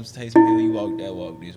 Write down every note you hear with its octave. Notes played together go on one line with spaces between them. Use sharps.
E4